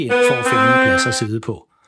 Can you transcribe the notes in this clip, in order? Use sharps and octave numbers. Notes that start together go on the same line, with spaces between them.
B3
C4